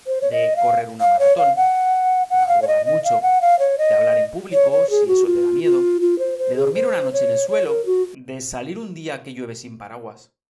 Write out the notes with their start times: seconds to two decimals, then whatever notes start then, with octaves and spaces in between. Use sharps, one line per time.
0.07 C5
0.21 C#5
0.32 D#5
0.56 F5
1.00 F5
1.19 C#5
1.38 F5
1.56 F#5
2.30 F#5
2.48 F5
2.62 C#5
2.68 D#5
2.86 D#5
3.04 F5
3.22 F#5
3.41 F5
3.59 C#5
3.78 D#5
4.53 C#5
4.72 C#5
4.90 G#4
5.08 F#4
5.26 F4
5.64 F4
6.01 F4
6.19 C5
6.38 C5
6.56 G#4
6.74 C5
7.13 C#5
7.50 C#5
7.67 A#4
7.86 F#4